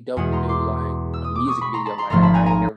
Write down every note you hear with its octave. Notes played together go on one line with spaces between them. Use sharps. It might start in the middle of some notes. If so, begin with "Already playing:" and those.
E2 B2 G#3 F#5 G#5
A#5 C6
C6 D6
E6
D#6
D6
C#6 D#6
B5 C#6
A#5 C6
A5 B5
A#5 C6
G#1 G#2 F3 A3 A#5 C6
A5 B5
G#5 A#5
G#5 A#5